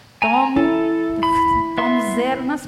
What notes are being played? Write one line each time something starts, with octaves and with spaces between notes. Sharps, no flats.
G#5 A#5
E4 A4
B5
B3 E5 C6